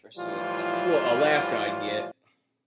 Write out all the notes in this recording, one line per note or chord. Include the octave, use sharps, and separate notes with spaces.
A2 E3 F3 G3 F4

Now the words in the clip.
for suicide. Well, Alaska, I get,